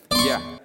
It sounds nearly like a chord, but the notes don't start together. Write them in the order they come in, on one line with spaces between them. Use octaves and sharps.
D5 C6 C#6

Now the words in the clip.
Yeah,